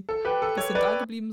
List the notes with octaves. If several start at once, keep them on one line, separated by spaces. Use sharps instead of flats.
A4
G4 B4
A4
A4 C#5
B4 D5